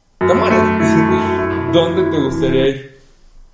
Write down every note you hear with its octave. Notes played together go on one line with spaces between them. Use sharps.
F#2
A3
E4
F#2
E4
E4
E4
E3